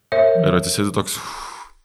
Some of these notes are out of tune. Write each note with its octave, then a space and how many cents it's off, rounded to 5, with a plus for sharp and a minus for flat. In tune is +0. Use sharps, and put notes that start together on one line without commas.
A#4 -25 C#5 -35 E5 +0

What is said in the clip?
Ir atsisėdi toks, uf,